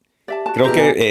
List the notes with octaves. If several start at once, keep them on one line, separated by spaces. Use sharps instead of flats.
G4 D5 E5 A5
F#4 A5
B2 E4 G4 G#4 C5 A#5
D4 G#5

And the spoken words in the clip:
creo que eh,